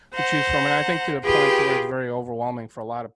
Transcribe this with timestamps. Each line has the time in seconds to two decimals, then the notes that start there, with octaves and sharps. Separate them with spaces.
0.14 C5 F#5 A#5
1.24 F4 G4 G#4 B4 G5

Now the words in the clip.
to choose from. And I think to the point to where it's very overwhelming for a lot of